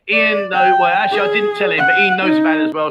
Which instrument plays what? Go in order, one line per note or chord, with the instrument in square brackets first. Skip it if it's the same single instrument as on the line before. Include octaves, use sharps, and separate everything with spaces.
[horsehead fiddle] D5
G5
G#4
F#5
D#4